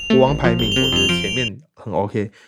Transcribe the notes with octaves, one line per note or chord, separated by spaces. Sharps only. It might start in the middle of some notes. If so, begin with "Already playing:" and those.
Already playing: F7
A3
A1
F3
G1 G7
C3 F7
G7
F2 F7
F3 D7